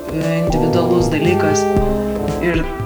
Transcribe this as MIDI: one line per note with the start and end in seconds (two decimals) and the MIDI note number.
0.21 0.49 74
0.52 1.08 47
0.52 1.13 58
1.18 2.46 56
1.18 1.96 67
2.18 2.41 50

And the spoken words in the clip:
individualus dalykas ir